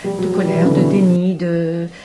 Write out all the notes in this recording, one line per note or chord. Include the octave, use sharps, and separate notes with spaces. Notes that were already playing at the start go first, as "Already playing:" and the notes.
G3
F#3
G3
G3
E3
D3
B2